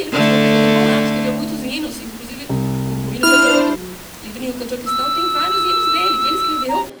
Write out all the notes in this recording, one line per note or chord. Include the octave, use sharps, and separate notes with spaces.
D3 A3
C2
D4 E4 C5 F6
E6
A#5